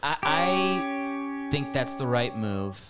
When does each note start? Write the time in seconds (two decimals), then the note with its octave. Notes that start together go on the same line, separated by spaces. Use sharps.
0.23 C#4 G4